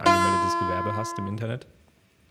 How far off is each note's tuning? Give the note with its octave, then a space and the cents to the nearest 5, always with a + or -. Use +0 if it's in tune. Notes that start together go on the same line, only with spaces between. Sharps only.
F4 -40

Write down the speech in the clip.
angemeldetes Gewerbe hast im Internet.